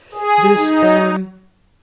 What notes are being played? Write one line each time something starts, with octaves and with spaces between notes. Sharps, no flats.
G#4
D#4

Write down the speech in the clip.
Dus um,